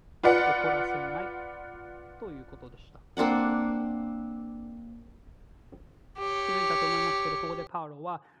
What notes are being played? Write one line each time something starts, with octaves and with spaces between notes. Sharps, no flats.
F4 B4 D5 F#5
A#3 C4 D4 F#5
G4 C#5